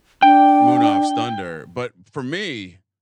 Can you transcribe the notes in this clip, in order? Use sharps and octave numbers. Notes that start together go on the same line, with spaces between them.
D4 G5